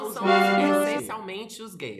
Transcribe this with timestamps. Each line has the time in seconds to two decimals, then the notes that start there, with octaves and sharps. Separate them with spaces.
0.22 G3 F#4 F5
0.59 D4